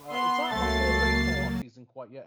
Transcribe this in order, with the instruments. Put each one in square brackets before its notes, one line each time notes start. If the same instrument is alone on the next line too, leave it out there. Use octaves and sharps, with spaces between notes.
[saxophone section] B3 [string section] C6
[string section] C#2 A6 C7 [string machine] F#3 A#3 [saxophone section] A3